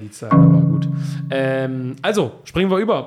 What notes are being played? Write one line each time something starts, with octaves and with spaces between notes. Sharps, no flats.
C#3 E3 F#3 C#4 C#6